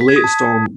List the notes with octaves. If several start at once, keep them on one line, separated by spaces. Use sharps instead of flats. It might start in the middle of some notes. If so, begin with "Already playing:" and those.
B6
G#6
D#6
A5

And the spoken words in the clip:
latest on